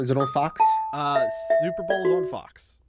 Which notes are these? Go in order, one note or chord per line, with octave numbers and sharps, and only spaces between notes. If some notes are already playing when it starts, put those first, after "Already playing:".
D#6
A5
E5
E5
D5
F#4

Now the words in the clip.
Is it on Fox? Uh, Super Bowl is on Fox.